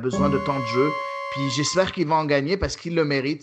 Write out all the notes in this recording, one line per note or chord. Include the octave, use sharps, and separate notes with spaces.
D#2 G3 C#5 C6